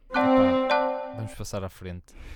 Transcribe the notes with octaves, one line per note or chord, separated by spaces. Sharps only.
C4 D5 F#5 A5 D6 F#6
D5 F#5 A5 D6 F#6